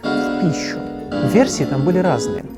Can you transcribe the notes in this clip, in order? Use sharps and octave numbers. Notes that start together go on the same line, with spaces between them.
D3 G#3 B3 F#4 F5 F#5
G2 A#2 E3 G3
D2 A3
G#4 B4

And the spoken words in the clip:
в пищу. Версии там были разные.